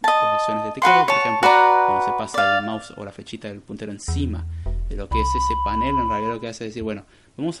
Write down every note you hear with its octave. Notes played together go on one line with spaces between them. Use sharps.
D#5 A5
F#4 B4 F#5 C6
C#5 A5
F#4 B4 D5 A#5
D5 F5
E2
E1
C2 B5